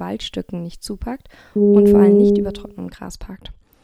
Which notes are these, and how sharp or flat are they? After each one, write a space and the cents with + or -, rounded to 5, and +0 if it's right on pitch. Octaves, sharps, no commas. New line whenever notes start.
G#3 -35